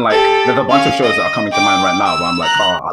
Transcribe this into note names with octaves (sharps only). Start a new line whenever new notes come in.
G4 A4
C#4 F5
D#5
G5 D6
E6
A#5 F#6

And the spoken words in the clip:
like, there's a bunch of shows that are coming to mind right now. Where I'm like, oh, I